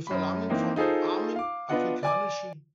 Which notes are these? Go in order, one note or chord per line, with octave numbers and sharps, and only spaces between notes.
F#2 B5
E3 A#3 C4 D#4
D#4 F4 G#4 A4 C5
F5 D6
B3 D4 F4 D#5 F#5
D5 G#5 D6